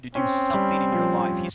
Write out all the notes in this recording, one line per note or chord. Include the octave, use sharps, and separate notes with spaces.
C4 C#4
G3
F3
F3